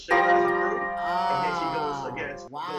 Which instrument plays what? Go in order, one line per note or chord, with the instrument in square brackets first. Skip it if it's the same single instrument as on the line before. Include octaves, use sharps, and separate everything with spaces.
[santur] F3 G3 D5 A#5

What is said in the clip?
Shayna as a crew, oh, and then she goes ah, against wow.